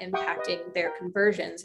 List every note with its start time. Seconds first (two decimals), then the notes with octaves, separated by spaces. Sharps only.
0.13 G4 E5 F#5 G5 C#6 D#6
0.37 B4 D#5
0.85 A#4 G5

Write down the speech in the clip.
impacting their conversions